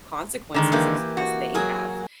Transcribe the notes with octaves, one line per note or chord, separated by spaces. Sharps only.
D3 D#3 G#3
E3 A#3 G4
F#4
F#3 G#4 A#4